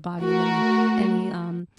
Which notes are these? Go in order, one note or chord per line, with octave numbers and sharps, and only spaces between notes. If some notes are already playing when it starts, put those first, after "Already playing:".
A3 F#4 A#4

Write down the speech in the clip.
body and any any um